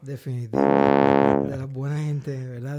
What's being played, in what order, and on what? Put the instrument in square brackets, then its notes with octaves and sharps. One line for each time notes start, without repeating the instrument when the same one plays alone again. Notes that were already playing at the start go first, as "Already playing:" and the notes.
[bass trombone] C#2